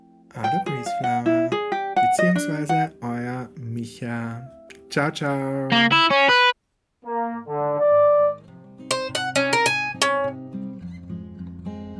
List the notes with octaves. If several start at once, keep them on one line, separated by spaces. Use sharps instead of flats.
G5
G#4
F5
F#5
E4
G#4
G4
F#5
D#5
D4
F#5
A#3
E4
C#4
B4
A#3
D3
D5
C5
F#5
C#4
A#4
G#5
C#4